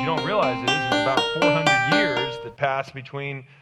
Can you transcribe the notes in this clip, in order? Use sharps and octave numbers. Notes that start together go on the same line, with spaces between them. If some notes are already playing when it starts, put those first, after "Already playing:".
Already playing: C4
A#4
C4
G4
D4
A#4
D4
G4
D4
A#4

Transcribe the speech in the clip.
you don't realize is there's about 400 years that pass between